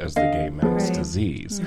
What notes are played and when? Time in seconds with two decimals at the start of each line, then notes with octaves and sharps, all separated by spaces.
0.16 D3 D#5 F5
0.62 F3 G#3 B3